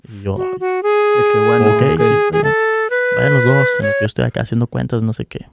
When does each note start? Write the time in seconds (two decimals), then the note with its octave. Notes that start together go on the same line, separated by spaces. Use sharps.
0.36 F#4
0.60 F#4
0.83 G#4
1.98 G#4
2.33 G#4
2.44 A4
2.90 B4
3.82 C#5